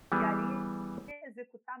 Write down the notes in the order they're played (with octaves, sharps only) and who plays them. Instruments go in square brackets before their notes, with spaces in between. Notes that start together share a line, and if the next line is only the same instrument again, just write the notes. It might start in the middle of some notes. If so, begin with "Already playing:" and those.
[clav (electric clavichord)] E3 G3 B3 G#4